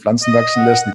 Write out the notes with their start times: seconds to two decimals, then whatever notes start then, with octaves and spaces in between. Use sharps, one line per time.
0.23 D#5
0.55 F#5